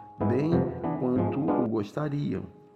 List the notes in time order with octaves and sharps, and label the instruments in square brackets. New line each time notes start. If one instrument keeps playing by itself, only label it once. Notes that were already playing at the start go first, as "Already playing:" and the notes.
[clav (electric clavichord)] G#2 G#3 B3 E4
F2 C3 F3 B3
E3 B3 D4
G#2 F3 G#3
G#3 B3 D4 F4